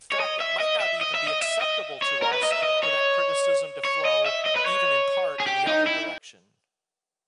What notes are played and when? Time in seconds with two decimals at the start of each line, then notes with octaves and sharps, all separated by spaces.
0.12 C#5
0.20 D#5
0.40 E5
0.60 D#5
0.80 E5
1.01 D#5
1.14 E5
1.28 D#5
1.42 E5
1.62 D#5
2.02 C#5
2.22 A#4
2.33 B4
2.43 D#5
2.52 E5
2.63 D#5
2.84 C#5
3.85 C#5
4.05 D#5
4.26 E5
4.45 D#5
4.56 B4
4.66 C#5
5.40 G#4
5.47 G4
5.67 D#4
5.87 E4